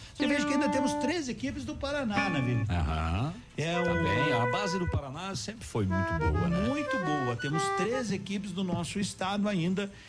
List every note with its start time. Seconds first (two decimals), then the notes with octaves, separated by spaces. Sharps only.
0.20 D4
2.16 B1 C#4 D5 G#5
3.72 B4
5.90 E4
6.19 A#4
6.34 G#4
6.51 D5
6.87 C5
7.02 F#4
7.39 F#6
7.53 G4
7.92 G#4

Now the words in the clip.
Você veja que ainda temos três equipes do Paraná, né, Vili? Aham. É tá um- bem. A base do Paraná sempre foi muito boa, né? Muito boa. Temos três equipes do nosso estado ainda